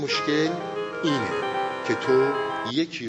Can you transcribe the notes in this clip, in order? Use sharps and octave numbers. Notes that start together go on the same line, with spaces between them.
A#4
G#2 E3 G#3 G#4
G#4
F4
G4
G#4
A#4
F2 C3 E3 G3 C4 C5
A#4
G#4
G4
G4
G4
A#4
C3 E3 G#3 C4 E4 A#4
A#4
G#4
G4